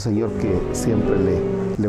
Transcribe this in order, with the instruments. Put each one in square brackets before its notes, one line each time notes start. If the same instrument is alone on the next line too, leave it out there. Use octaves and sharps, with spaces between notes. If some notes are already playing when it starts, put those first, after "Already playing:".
[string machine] F#2 D3 G3 B3 [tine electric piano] F#4 G#4
[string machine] A2 F#3 B3 D#4 [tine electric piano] F#4 G#4
[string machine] C3 E3 G#3 B3 D4
[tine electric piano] G#4
[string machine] A#2 F#3 [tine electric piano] G4 A4